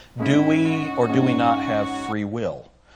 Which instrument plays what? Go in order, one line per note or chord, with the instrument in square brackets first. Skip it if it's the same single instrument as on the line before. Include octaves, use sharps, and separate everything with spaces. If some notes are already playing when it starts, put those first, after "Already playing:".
[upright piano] G#2 G#3 C#4 [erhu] E4
[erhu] F#4
[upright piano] G#2 G#3 C#4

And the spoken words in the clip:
Do we or do we not have free will?